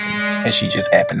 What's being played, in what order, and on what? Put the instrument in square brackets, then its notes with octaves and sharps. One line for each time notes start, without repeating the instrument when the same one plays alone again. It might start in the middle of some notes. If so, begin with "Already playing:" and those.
Already playing: [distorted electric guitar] G#3
[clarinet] D5
D5
D5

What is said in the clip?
for me. And she just happened